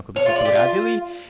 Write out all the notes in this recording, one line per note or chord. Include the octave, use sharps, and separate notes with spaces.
C#5
F4
D5
G4
F4